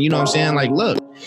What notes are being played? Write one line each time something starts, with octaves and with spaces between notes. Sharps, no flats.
C3
F4
G#3
C#3